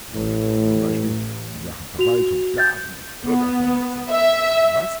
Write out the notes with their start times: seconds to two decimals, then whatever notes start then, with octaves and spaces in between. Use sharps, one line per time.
0.14 A1 A2
1.99 F#4 F7
2.58 G6 A6
3.24 B3
4.10 E5